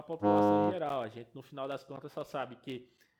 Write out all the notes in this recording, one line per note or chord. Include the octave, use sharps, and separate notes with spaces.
G#2